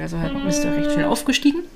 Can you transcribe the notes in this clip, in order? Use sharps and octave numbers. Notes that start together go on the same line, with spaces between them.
C#4
C#4
D4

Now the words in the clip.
Also hat, da recht schnell aufgestiegen.